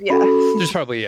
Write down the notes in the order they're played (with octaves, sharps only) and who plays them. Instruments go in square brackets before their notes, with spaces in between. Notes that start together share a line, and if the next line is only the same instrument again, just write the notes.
[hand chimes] C#4 F#4 A4 B5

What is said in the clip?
Yeah, there's probably.